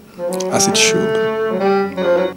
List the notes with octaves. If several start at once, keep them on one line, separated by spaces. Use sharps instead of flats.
F3
F#3
G3
A3
F#3
G3
F#3
F3
F#3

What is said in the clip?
as it should